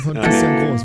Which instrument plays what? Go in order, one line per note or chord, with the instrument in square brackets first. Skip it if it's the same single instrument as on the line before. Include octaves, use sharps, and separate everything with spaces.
[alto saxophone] E3 [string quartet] A#3 [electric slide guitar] F#4 A4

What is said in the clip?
von ja, Christian nee. Groß,